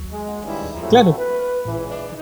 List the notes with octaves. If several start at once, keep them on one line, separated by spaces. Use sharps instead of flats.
G#3
G2 C#3 G3 G#3 E4
F#3 A3 C4 E4 F#4
B4
C#2 E3